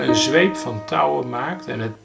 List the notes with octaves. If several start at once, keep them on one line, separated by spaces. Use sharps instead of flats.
D#4